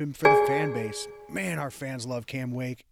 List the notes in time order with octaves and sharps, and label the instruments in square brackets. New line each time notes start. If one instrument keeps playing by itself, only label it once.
[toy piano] G#4 D5 G#5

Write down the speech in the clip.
him for the fan base. Man, our fans love Cam Wake,